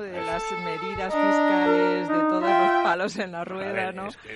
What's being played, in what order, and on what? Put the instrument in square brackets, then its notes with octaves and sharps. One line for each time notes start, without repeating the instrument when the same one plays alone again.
[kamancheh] A4
[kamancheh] D4 A#5 [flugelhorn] D#5
[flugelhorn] A#4
D#4
[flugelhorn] F4 [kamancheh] E5 G5